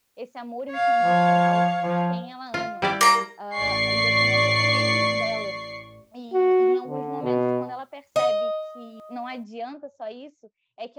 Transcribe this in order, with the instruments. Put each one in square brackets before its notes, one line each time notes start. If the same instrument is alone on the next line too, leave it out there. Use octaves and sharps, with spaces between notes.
[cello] C#5 F5
[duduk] F3
F3
[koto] F4
G3 E4 D5
[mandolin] A#3 A#5
[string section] A1 D5 C#6 C7
[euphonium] F#4
D3
B2
[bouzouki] D#5